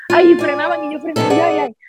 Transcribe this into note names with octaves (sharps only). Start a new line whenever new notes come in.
F4
D5 G#5
C3 F3 A#3 B3 C#4 A4
G#4 D5 F#5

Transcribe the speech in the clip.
Ay, y frenaban y yo frenaba y yo, ay, ay,